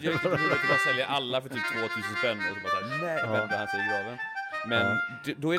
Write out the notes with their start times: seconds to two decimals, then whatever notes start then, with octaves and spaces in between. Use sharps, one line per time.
0.11 F4
0.36 G4
0.49 F4
0.62 G4
1.55 D#4
1.63 F4
1.76 F4
1.89 F4
2.02 G4
2.14 F4
2.39 D#4
2.66 D5
2.90 D#5
3.16 F5
3.34 F5
3.50 G5
3.67 G5
3.78 A5
3.88 G5
4.18 A5
4.36 G5
4.53 D#5
4.70 F5